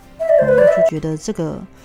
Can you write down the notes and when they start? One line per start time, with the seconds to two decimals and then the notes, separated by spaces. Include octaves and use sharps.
0.20 E5
0.29 D5
0.39 C5
0.48 B4
0.58 D5
0.68 E5